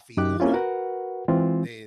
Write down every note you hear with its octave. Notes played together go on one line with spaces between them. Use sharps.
F#2 D#4 G4 D6 F#6
A#3 C4 C#4 E4 F4
F#4 A#4 B4 F#5
E3 G#3 C4 F4